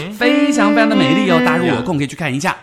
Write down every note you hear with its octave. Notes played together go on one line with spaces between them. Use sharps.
D4
D4
C4
B3